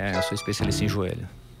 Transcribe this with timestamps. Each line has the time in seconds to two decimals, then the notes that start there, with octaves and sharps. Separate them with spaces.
0.13 G#4 B4 E5
0.38 D6
0.60 A#1 F2 D3 E3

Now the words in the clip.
É, eu sou especialista em joelho.